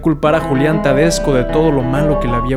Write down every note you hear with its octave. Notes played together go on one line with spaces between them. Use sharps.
C4
E3
E3
G#3
G3
G4
B3
E4
E3
E3
E3
G3
C#4
C#4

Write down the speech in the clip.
culpar a Julián Tadesco de todo lo malo que le había